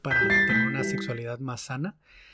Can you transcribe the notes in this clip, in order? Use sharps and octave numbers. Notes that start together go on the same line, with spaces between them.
G6 B6
E3 G3
A6 C7
A2 G6 B6
E3 G3